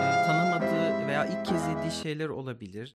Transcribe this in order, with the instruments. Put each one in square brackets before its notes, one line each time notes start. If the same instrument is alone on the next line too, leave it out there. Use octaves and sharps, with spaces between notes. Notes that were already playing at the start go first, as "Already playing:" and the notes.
Already playing: [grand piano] C#3 F3 G#3 E4 G4 [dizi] F5
[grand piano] G#2 G3 C4 E4 [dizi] E5
[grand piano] E2 E3 G#3 [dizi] G5
[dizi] E5
F5
E5